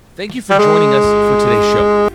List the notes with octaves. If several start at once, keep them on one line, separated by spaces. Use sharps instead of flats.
G3
G#3